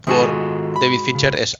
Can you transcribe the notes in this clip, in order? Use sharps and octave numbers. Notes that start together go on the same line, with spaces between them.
G#2 D#3 F4 F#4 A4 G#5
B5
C#3